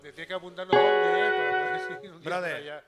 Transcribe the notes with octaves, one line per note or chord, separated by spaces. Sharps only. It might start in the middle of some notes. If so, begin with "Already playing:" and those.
F#4 G#4 B4 C#5 F#5